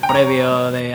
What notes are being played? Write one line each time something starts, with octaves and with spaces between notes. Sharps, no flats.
G5
A#5
C#5